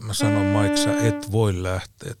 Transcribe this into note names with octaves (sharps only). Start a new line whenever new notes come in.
D4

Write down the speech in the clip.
Mä sanon, Mike, sä et voi lähteä.